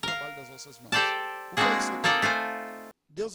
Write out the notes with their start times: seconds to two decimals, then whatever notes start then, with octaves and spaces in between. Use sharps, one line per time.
0.03 A#4 F5
0.92 G4 A4 C5 D5 G5 A5
1.57 G#3 A#3 C4 D4 F#4 G#4
2.04 A#3 D#4 A4 D5 D#5 G5
2.22 A3 F4 C5 G#5